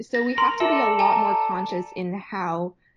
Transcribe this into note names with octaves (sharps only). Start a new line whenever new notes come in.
A#6
A#4 C6
A4 D5 E5
G#5 A#5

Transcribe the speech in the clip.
So we have to be a lot more conscious in how